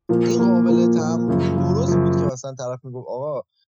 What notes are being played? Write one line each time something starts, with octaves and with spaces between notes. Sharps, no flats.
A#2 F3 A#3
A#2 F3 A#3
A#2 F3 A#3
A#2 F3 A#3
F#2 C#3 F3
F#2 C#3 F3
F#2 C#3 F3